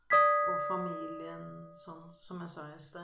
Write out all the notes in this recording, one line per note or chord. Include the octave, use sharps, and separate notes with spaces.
D5 D#6 G#6 B6